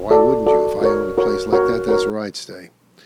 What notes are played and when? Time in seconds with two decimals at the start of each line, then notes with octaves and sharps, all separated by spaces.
0.11 F#4 A4 D5
0.47 F#4 A4 D5
0.81 F#4 A#4 C#5
1.18 F#4 A#4 C#5
1.53 F#4 A#4 C#5
1.88 F#4 A#4 C#5